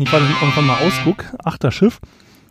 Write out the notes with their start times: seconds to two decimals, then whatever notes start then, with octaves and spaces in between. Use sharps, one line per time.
0.06 C3 E6
0.19 D6
0.32 C6
0.45 D6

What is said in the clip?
Ich war dann irgendwann mal Ausguck, achter Schiff.